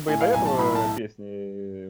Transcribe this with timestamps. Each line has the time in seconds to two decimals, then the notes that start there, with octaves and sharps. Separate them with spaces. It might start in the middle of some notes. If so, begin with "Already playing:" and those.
0.08 A2 G#5
0.21 F5
0.33 B1 G#5
0.46 A5
0.59 A2 B5
0.75 A5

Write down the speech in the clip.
бы и до этого песни